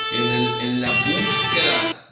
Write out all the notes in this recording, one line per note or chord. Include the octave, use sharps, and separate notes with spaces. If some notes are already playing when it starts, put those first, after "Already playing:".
Already playing: A4
G4
G4
A4
G4
A4
G4
F4
E4